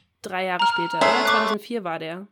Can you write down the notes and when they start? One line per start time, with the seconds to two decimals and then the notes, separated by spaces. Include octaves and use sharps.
0.59 A#5 F6
1.01 G#3 A3 C#5 E5 C7
1.25 C#6 D6 F#6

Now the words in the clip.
drei Jahre später, oder? 2004 war der.